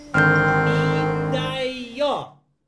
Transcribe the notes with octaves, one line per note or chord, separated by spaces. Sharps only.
G#1 D3 D#3 C4 F6 G6